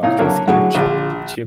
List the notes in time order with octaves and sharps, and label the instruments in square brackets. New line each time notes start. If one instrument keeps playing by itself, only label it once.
[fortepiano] A#2 D#4 [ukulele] E4 C#5 F5
[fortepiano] D3 F#3 A#3 [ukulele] E5 A5
[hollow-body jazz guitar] F#2 A2 F#3 [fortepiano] D3 [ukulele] F#4 G#4 F#5
[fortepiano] A#1 [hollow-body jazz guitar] D3 F4